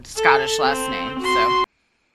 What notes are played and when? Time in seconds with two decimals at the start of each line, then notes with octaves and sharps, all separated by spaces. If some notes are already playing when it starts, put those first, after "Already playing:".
0.16 A4
0.64 C4
1.19 F#4 C6